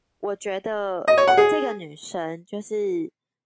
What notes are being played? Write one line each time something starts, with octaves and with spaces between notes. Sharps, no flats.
D#5
C#5
F#5
G#4